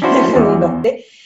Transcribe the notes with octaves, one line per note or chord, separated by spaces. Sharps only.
C#4 D4 E4 F#4 C5
E2